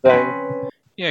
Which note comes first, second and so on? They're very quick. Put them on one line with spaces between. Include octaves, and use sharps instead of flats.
C4 B4 C#4